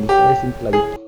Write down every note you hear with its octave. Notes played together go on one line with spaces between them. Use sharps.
G4
G#4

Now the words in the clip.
Dije, "Ah, es un clavito.